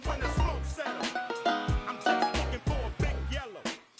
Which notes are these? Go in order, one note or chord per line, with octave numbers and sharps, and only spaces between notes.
A#5
D#3 F#3 D4 B5
A#5
F3 B3 D#4 A#5
G#5
F#5
A#4
G#3 B3 D#4 F5
F#3 A#3 D#4 F#5
G#5